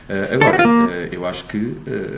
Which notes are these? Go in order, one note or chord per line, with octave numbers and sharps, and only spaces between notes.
A4
E4
F#4
F4
A#3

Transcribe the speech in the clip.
agora, eu acho que,